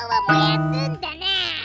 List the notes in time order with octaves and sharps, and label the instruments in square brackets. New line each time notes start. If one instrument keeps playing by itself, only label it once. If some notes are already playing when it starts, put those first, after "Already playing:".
[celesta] B5
[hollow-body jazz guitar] D#3 D#4 E4 [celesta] G5 D#6 F#6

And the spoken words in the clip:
を燃やすんだな。